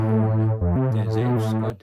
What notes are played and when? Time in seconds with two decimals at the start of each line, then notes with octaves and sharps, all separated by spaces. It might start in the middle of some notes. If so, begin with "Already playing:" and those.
Already playing: A2
0.61 F2
0.76 C3
0.91 A2
1.06 A2
1.21 B2
1.36 A2